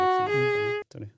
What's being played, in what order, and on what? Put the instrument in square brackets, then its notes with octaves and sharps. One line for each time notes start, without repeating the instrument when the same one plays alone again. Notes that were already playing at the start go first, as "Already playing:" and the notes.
Already playing: [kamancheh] F#4
G#4